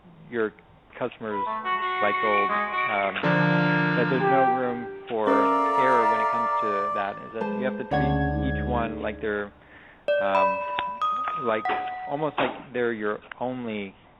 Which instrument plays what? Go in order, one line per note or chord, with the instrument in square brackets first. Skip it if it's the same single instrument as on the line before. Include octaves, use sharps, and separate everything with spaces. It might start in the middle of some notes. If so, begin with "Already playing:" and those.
[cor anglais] B4
A3
F#4
F#4
F#4
G#3
F#4
[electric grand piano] D3 F3 D4 [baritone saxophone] A#3
[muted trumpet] G4
[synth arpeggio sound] C#4 A#4 C5 [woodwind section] A4 E5 F5 [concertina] D5 [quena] A#5
[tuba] G#3 [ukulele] B4 C5 A5
[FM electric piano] D2 G#6 [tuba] C#3 [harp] D4 [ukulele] C#5 F#5
[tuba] G#2
[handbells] D5
B5
D#6
F#5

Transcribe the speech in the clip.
your customers like gold. Um, that there's no room for error when it comes to that. Is that you have to treat each one like they're um, like almost like they're your only